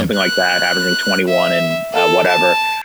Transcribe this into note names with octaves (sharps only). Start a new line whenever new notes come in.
F#6
E5
A4
A5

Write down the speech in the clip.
something like that, averaging 21 and uh, whatever.